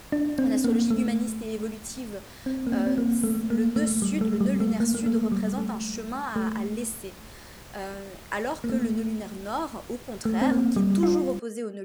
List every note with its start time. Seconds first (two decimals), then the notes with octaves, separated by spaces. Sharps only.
0.12 D4
0.39 C4
0.64 A#3
0.90 A3
2.46 C4
2.67 A#3
2.72 C4
2.87 C4
2.98 A#3
3.24 A3
3.50 A#3
3.76 A3
4.02 G3
4.21 A3
4.41 G3
4.60 A3
4.80 A#3
4.95 A#3
5.06 A3
5.32 G3
5.58 A3
6.36 A3
8.64 A#3
8.70 A3
10.25 A3
10.41 C4
10.51 A#3
10.76 G3
11.03 F4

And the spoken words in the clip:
en astrologie humaniste et évolutive, euh, le nœud sud, le nœud lunaire sud représente un chemin à, laisser. Euh, alors que le nœud lunaire nord, au contraire, qui est toujours opposé au nœud